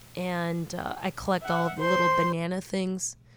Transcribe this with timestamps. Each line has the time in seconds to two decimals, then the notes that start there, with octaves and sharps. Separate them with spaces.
1.42 E5 F#5
1.79 C5 C6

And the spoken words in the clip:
And uh, I collect all of the little banana things